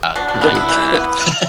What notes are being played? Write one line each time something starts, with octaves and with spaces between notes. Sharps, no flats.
B2 D4
D4
B3 D4
E4
E3
B3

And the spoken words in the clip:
아, 아, 아, 예. 그러니까